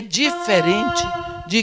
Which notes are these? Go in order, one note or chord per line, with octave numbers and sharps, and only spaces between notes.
F4